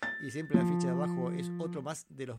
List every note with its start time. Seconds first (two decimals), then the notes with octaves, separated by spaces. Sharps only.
0.03 A6
0.54 F3